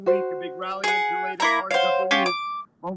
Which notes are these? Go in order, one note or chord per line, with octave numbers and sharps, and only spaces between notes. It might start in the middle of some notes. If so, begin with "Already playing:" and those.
F#4 C5
G#4 F#5
A#3 E4 A#5
C5 C#5 F5 F#5
C#4 F4 G4
D6